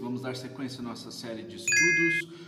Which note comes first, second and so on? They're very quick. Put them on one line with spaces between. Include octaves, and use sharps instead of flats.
D#7 G#6 C7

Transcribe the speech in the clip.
Vamos dar sequência à nossa série de estudos.